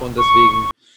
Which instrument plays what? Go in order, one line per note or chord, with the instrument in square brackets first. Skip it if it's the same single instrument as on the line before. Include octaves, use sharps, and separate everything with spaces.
[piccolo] C#6